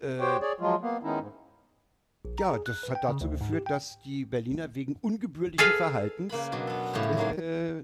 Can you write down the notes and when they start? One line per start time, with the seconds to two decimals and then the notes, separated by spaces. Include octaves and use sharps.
0.20 F#4 G4 C5 C#5 G5
0.41 G#4 C#5 D5
0.60 F3 F#3 G#3 F4
0.81 A#3 B3
1.03 D#3 G#3 B3 C#4 D#4 E4
1.19 G#2
2.25 A#1
2.38 A#5
2.51 G#4
2.66 F#6
2.83 B4
2.95 G5
3.09 C#3
3.21 D2
3.41 G#2
3.53 G4
3.66 G5
5.58 G#4 A4 B4 F5
6.29 C#3 A#3 B4 B5
6.52 B2 F#3 D4
6.67 B3 A4
6.93 A2 C#3 G3 E4 F#4 G4
7.17 G#2 F#3 A#3 F#4 G#4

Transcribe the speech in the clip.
äh, ja, das hat dazu geführt, dass die Berliner wegen ungebührlichen Verhaltens äh,